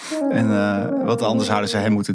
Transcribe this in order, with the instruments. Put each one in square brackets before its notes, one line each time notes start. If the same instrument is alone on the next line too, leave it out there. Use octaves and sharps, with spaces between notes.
[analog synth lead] D#4
C#4
C4
A#3
A#3
C#4
C4
A#3
G#3
C4
A#3
A#3
G#3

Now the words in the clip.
En uh, wat anders zouden ze hem moeten